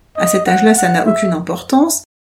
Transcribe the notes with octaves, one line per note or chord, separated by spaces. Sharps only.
D#5
F#5
F#5
E5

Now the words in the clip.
à cet âge-là ça n'a aucune importance,